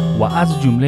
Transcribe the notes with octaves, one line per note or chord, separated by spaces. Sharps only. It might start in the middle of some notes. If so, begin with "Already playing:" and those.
Already playing: E2 C3 E3
F#4
G4